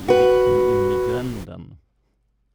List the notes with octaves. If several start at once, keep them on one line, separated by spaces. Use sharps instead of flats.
F#4 B4